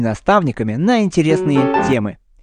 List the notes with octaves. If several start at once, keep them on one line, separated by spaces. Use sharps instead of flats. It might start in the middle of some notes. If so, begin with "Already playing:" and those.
F#3
C#4 G4 A4
F2 G#3 G4 A5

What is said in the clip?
наставниками на интересные темы.